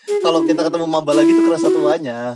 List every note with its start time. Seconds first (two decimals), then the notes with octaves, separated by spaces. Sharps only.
0.08 G#4
0.21 F#4
0.34 E4
0.47 D#4
1.12 E4
1.65 F#4